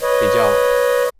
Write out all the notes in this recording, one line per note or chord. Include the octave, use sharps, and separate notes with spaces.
B4 C#5 D#5